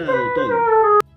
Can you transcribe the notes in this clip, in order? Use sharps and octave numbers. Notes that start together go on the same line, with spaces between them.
C5
B4
C5
A#4
A4
G#4